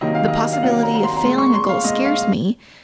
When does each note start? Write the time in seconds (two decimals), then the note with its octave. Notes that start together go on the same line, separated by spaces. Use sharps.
0.01 C3 D#3 F#3 A#3 D#5
0.15 F5
0.28 D#5
0.53 F5
0.62 C3 D#3 F#3 A#3 F#5
0.83 A#5
0.95 A#5
1.04 C6
1.17 A#5
1.24 A#2 G#3 C6
1.38 C#6
1.54 C6
1.69 F5
1.84 A#2 G#3 D#5
2.05 F5